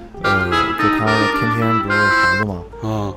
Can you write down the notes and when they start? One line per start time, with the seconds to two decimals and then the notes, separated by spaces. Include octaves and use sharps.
0.24 F4 G4
0.52 E4 G#4
0.79 D#4 A4
1.06 D4 A#4
1.15 D#4
1.21 D4
1.34 D4
1.62 E4
1.90 F4 C5
2.10 E4